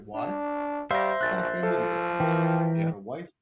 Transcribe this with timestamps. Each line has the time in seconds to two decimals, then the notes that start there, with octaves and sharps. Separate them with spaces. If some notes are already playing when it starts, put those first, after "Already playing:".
0.14 D4
0.91 G3 C5 E5 F5 A#6
1.21 A#1 F#6 A6
1.63 F3 A4
2.20 E3 A#4 G5